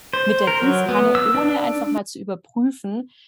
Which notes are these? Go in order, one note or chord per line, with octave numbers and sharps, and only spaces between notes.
C5
A#4
F#3
B3
E6
D4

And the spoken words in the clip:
mit der Gießkanne, ohne einfach mal zu überprüfen